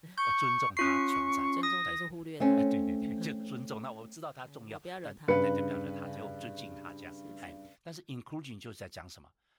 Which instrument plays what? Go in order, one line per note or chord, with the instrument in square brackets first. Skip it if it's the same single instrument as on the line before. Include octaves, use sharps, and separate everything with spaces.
[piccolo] C#6 [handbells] G6
[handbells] C#4 F4 C7 [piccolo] C#6
[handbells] D#6 [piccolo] A#6
[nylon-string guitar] A3 C4 C#4
[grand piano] G2 C#3 B4 C#7